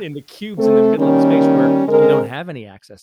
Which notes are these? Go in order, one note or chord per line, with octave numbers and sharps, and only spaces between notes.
A3 C4 A4
D#3 G3 A#3 C#4
D3 G#3 C4 A#4